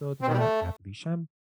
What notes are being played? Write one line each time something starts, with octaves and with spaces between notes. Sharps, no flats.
C4
D#3
G3
A3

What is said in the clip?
و ابریشم